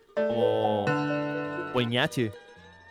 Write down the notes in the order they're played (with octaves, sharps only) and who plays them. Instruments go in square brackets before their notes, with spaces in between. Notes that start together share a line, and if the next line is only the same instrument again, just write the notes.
[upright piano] A3 [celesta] D5
[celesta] B4
F#5
[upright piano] D3 [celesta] B4
[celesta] D5
B4
F4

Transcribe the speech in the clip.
Como. O el ñache.